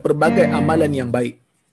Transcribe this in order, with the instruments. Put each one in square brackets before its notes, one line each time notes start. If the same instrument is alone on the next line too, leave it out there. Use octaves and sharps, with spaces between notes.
[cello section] F#2 D3 G3 A#3